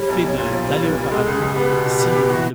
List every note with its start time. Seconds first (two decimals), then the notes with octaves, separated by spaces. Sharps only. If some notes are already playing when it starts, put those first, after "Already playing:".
Already playing: G3 C#5
0.09 B1
0.23 B1
0.38 A#2
0.43 C#5
0.53 B1 C5
0.68 G3 C#5
0.82 B1 B4
0.97 G3 A#4
1.12 G#3 A4
1.26 C#2
1.32 G#4
1.41 C#2
1.52 B3 G4
1.71 B2
1.86 B2
2.01 B3
2.15 B3
2.30 E3 F#4